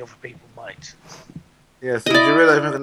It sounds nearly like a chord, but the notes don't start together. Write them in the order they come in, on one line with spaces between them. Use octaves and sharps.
D#5 E4 D5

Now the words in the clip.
other people might. Yes, and do you realise I'm going